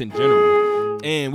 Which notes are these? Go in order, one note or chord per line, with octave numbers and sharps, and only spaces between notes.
G#4